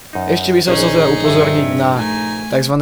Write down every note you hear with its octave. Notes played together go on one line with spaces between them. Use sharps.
F#2 D#4
A#1 C#4 D#4 G#4
G2 E5
A3 D#4 G#5